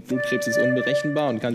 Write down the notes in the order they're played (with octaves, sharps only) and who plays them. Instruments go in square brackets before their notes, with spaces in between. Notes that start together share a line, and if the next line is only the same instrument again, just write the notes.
[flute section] D5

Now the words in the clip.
Blutkrebs ist unberechenbar und kann